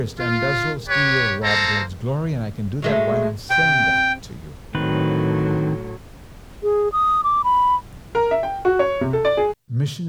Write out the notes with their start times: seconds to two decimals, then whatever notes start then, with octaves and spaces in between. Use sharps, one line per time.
0.19 F4
0.89 G4 B4 C#5
1.43 A#3 A4 C5 A#5
2.82 F#3 G#3 A3
3.50 C3 G5
4.75 A2 D3 D#3 F#3 C4 B4
6.63 G#4
6.92 D#6
7.24 D6
7.44 B5
8.15 A#4
8.31 E5
8.43 G5
8.65 F#4
8.79 C#5
9.01 C3
9.13 A4
9.25 D5
9.37 G#4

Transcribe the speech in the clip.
is to embezzle, steal, rob God's glory, and I can do that while I'm saying that to you. Mission